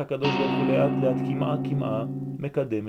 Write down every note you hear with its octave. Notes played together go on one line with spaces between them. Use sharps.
C#3 G3 C4 F4 F#4 A#5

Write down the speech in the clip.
הקדוש ברוך הוא לאט לאט כמעה כמעה מקדם